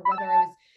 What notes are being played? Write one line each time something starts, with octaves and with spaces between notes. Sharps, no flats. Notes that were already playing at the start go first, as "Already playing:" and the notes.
B5
E6
A5